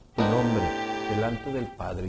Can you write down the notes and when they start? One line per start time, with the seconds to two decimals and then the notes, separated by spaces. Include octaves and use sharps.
0.18 A2 B3 C4 D4 D#4 G4 A#4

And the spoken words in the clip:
tu nombre delante del Padre.